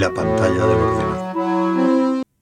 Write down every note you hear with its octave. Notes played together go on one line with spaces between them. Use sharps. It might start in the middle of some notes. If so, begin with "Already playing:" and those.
Already playing: F#4
A2
A2
F#3
F#3 E4
C4